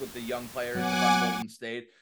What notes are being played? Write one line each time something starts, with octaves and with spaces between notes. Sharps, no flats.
F#3 B3 F#5 G#5 D6